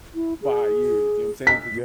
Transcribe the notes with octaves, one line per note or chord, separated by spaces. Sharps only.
E4
G#4
B6